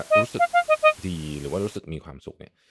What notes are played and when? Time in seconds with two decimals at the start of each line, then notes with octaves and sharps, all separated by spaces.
0.11 D#5
0.39 F5
0.53 F5
0.69 D#5
0.83 D#5